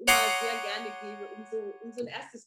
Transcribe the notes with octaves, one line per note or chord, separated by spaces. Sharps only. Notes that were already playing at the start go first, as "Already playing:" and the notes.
C#5 F#5 A#5 C6 D6 D#6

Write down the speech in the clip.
immer sehr gerne gebe, um so, um so ein erstes